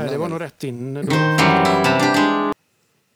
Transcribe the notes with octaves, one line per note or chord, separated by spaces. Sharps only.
D#3 C5
F#2 E3 F#3 G3
E4
C3 A5 B5
D4 G4
G#3 D4